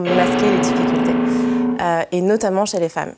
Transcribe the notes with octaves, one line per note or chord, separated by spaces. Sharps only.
B3 G#4 A4 C#5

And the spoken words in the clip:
masquer les difficultés. Euh, et notamment chez les femmes.